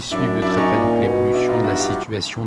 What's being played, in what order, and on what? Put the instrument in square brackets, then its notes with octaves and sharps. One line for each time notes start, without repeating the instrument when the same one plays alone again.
[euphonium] F#2 [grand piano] D4 E4
[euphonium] F#2 [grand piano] D4 E4
[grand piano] C#4 D#4
[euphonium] A#2
B2
[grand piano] D4 E4
D#4 F4
[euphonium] G2 [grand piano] E4 F#4
[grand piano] F4 G4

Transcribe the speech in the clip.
suivent de très près l'évolution de la situation,